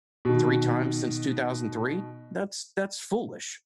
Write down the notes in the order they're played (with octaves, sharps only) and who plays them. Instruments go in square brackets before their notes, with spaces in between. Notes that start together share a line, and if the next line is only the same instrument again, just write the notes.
[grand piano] B2 D#3